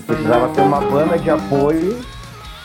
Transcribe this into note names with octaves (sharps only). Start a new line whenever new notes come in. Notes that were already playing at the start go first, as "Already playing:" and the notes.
D#3 D#4
D#3
F4
D#3
G2 G4
G2
G#4
G2
D#4
G2 F4
G2
D#4
G2
G2 D4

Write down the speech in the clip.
Precisava ter uma banda de apoio